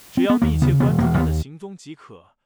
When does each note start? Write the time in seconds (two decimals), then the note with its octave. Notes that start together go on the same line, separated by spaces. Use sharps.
0.17 C4
0.30 B3
0.42 D#2 A#3
0.62 C#3 B3
0.80 E1 B3
0.98 E1 A#3
1.17 D#2 B3